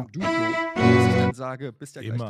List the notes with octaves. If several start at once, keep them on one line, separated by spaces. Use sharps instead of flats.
E4
F#2 A#2 F#4 B4